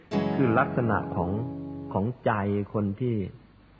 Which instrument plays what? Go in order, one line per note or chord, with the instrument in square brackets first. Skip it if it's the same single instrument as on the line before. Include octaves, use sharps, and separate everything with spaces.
[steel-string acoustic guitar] F#2 C#3 E3 F#3 G#3 C#4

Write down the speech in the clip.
คือลักษณะของของใจคนที่